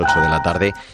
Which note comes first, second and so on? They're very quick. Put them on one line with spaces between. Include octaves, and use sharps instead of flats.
G5 F#6 A#5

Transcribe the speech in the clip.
8 de la tarde